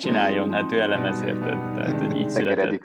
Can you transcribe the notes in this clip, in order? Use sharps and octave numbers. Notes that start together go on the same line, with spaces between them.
F3 G#3 C4 D#4
F3 G#3 C4 D#4
B2 G3 B3 D#4
B2 G3 B3 D#4
C3 D#3 G#3 D4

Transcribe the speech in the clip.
csináljon? Hát ő elemez, érted? Tehát, hogy így született.